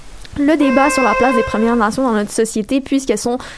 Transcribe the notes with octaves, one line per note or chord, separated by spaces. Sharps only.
C5